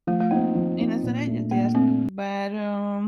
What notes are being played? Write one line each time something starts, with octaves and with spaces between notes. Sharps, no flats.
F3 A3
A3
A#3 C4 D#4
F3
C4 D#4
A#2
A3 D4
A#2 A#3
A3 C4 D4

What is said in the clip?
Én ezzel egyetért, bár